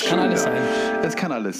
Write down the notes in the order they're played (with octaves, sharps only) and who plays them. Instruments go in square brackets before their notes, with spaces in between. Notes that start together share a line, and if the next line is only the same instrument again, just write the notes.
[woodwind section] G3 A3 A#3 C4 D#4 G4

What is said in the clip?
Ist kann alles da. sein. Es kann alles